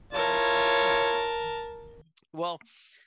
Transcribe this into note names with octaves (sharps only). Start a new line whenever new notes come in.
E4 F4 A#4 C#5 A5